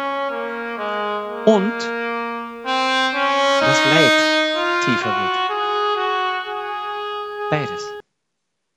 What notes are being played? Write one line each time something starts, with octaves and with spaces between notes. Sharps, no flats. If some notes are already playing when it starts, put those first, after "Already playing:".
Already playing: C#4
A#3
G#3
A#3
C4
C#4
D#4
F4
F#4
G#4
F#4
G#4
G#4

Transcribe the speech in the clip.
und das Leid tiefer wird. Beides.